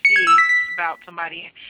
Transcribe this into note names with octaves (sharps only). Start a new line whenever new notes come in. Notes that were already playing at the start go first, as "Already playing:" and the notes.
C#7
G#6
E6
B6
B6